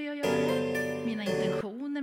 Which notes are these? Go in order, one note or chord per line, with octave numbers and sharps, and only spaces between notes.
G2 D3 F#3 B3 A#4
C5
D5
D#2 D3 F#3 C#5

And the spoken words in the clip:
jag gör det, mina intentioner,